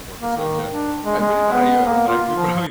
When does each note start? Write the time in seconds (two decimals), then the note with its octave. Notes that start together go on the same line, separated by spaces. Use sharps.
0.20 A#3
0.37 D#3
0.71 D4
1.05 G#3
1.19 G#3
1.52 B3
1.86 A#3
2.08 F4
2.35 F3